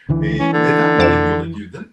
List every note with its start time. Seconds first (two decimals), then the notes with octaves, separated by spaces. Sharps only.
0.09 C#2 D3 E3
0.40 E3 C#4
0.53 D3
0.99 F2 D6 E7